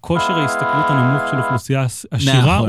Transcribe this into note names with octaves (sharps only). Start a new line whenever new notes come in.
G#3 B3 E4 F5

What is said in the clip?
כושר ההשתכרות הנמוך של אוכלוסייה עשירה נכון.